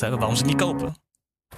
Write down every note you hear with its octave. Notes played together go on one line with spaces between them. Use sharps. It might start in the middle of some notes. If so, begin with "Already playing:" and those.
Already playing: G#3
E2
C#3
C#3
B3